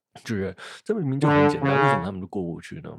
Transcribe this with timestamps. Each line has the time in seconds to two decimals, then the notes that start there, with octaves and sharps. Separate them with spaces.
1.22 D3
1.62 C#3